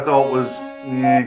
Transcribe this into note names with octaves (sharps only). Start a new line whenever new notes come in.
C#4 D#5
C#4
F5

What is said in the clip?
thought was, yeah,